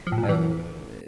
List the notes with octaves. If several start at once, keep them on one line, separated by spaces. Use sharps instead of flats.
F3
A2
A#2
A2
E3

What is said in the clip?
Euh,